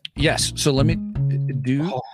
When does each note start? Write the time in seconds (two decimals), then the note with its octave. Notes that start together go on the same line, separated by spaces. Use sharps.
0.16 A#1 E3
0.77 A#2 A3
0.91 G#3
1.15 C#3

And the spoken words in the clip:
yes. So let me do